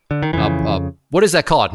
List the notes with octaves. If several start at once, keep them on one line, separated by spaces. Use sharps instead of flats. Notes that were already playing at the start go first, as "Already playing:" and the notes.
D3
D#3
F2 C#3 E3